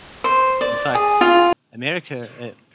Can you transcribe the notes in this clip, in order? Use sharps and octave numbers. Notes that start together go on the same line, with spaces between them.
C5
D5
G#4
F4